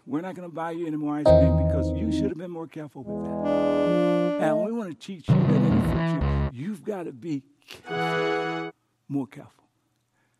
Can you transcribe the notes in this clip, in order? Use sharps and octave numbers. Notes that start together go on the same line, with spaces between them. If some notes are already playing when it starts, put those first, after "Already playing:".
E2 D#3 E3 C4 D#4
E2 G#3
D4
F3
A3 D#5
G2 C3 D#3 F#3
C3 D#3 G3 B3
F2 B2 G#3 A#3
A#1 D#2 E3
E3
C#2
E3 G#4 F#5